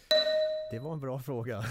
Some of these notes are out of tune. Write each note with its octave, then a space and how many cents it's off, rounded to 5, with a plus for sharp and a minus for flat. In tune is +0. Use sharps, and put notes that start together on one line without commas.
D#5 +0